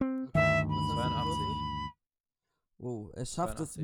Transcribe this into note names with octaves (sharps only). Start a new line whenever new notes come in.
C4
D2 G2 D#3 E5
B5